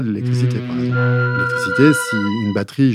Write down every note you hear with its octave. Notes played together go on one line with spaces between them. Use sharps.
B2
B4 F6
B5